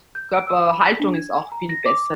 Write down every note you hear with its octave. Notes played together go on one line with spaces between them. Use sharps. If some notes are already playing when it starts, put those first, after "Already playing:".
G6
D7
E6
B5
B6
D4
G#6
G#5
A#5
A#6
D6